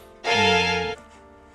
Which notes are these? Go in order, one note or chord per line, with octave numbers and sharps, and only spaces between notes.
A4 A#4 F5 G#5